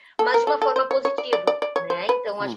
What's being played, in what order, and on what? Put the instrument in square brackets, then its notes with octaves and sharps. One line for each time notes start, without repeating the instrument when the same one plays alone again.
[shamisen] A4
A#4
A4
A4
C5
C#5
C#5
D5
D5
D5
D5
C#5
C5
B4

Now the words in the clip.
mas de uma forma positiva, né? Então acho uhum.